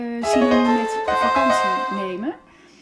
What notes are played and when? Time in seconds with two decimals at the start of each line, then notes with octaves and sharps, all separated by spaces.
0.23 G#4 E5
0.33 D#5
0.41 C#5
0.51 C5 D#5
0.66 A4
1.08 C5 D#5 F#5
1.21 D#5 F#5
1.36 E5 G#5
1.50 D#5 F#5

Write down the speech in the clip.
synoniem met vakantie nemen.